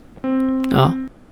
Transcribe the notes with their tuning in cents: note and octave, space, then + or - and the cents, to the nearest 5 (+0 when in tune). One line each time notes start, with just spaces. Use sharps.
C4 +5